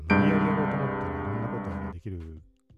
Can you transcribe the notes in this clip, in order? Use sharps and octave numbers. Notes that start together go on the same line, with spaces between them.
C2 G2 G#3 G6 D7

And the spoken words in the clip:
無理やりやろうと思ったらいろんなことやりゃできる